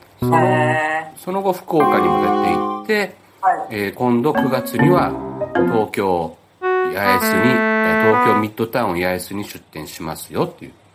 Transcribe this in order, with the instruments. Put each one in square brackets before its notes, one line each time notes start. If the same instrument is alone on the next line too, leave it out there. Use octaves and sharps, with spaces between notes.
[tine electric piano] B2
[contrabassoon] G#2 [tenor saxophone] F#4 [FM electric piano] G5 C6 D6
[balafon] A#3 C4 [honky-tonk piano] C#5
[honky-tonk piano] D3 A#3 [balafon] C#4
[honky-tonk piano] C2
D#5
[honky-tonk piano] F3 B3 F4 [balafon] C4
[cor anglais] F#4
B3
A3
B3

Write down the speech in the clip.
その、へその後福岡にも出て行って、はいえー今度9月には 東京八重洲に、えー東京ミッドタウン八重洲に出店しますよっていう